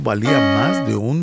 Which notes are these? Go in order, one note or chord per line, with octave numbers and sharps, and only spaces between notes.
C#4 D#5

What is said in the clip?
valía más de un